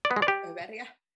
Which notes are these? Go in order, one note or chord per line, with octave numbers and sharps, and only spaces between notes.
D5
B3
G#3
D5
G4